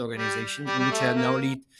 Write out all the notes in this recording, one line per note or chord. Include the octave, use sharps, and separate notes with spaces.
G3
G3
G3
A3
A#3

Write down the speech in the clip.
organization, in which I now lead